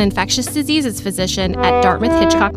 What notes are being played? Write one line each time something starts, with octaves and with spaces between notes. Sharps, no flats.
B3
E4